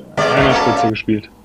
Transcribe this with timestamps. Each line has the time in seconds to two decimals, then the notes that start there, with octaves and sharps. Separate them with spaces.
0.17 B2 G#3 D5
0.36 F#3 G#3 A3
0.49 A#3 C#4 A4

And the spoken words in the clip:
einer Spitze gespielt.